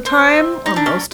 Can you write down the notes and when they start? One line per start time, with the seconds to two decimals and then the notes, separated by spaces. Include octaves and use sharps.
0.06 C4
0.66 D#4
0.76 D4
0.86 C#4